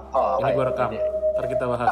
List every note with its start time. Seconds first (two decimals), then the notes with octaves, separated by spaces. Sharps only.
0.25 C5
0.35 C#5
0.46 D5
0.59 D#5
1.34 D#5
1.41 E5
1.53 D#5